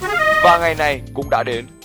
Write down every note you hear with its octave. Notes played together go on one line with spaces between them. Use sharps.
F#4
G#4
F5
D#5